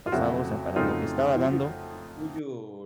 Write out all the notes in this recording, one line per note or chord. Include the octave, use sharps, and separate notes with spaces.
F4
F2 C#3 F#3 A3 E4 F#4
F2 C#3 F#3 A3 D#4 F4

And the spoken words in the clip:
pasado, o sea, para lo que estaba dando Tuyo